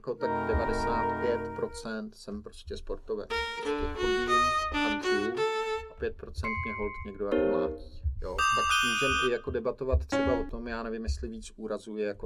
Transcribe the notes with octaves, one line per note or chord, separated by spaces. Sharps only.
F2 B2 A3 D#4 A#4
A#4
D3
F#4
D#5
D4
F#4
A4
C6 C7 C#7
B3 D#4 G4 A#4 C5 C#5
D6 D#6 G6 F7
D#6 F#6 D#7 G7
C#4